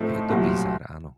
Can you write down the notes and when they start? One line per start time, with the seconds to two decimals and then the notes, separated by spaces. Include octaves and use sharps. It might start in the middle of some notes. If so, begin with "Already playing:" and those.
Already playing: A2 F3 A3 C4 D#4
0.29 C2 A#2 F#3